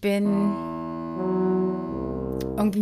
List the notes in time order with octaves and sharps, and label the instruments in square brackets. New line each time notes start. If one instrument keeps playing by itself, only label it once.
[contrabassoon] E2
[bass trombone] F#3
C2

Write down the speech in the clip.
bin irgendwie